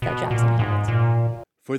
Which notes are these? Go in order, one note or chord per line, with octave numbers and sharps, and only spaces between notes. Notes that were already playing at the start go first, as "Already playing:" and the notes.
B2
A#2
G#2
A#2